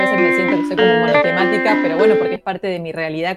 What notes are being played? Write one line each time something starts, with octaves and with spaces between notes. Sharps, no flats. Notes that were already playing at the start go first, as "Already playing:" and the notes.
Already playing: C4 D5
F4
D4
A#3 A4
D5
D4
C4
F4
D4
A4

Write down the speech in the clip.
veces me siento que soy como monotemática, pero bueno, porque es parte de mi realidad